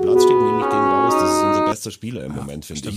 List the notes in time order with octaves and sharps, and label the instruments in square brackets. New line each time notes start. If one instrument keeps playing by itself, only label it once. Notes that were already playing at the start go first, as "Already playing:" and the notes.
Already playing: [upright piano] F#4 G#4
[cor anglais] B3 [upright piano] G#4
[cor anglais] C#4
D#4